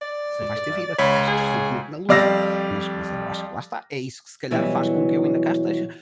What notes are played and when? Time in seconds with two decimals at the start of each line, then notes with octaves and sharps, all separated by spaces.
0.01 D5
0.98 C#2 C#5 B5
1.28 G#4
2.09 F2 G3 D5 F5 E6 A#6
4.51 B2 E3 F#3 G3 C4 E4